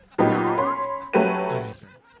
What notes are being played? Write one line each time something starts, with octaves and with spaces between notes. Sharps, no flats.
A#2 F#3 B3 D#4 G4
C#4 B5 C6
F#3 A3 C#4 G4 B4 D#7